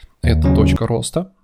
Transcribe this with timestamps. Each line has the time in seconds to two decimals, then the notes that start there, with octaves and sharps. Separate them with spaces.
0.24 D#2
0.44 C#3 F#3 C#4